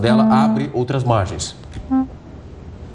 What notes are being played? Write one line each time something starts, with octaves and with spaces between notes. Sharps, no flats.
A3
C4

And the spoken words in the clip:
dela abre outras margens.